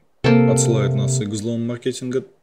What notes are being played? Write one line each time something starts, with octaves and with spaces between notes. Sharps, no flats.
C3 A#3 A4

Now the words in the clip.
отсылает нас и к взлому маркетинга